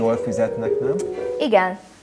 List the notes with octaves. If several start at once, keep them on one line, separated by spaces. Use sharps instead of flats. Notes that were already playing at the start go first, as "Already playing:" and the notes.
Already playing: A#4
B4
C#5
A#4
G#4
G#4
F#4
B4